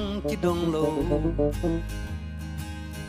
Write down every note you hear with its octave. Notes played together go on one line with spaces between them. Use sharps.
D3
F3
E3
D3
C#3
D3
E3
D3
F3
E3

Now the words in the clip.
ki dong lo.